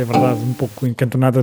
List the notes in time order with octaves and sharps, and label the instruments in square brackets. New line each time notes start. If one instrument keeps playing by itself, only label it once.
[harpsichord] D3 B3 C4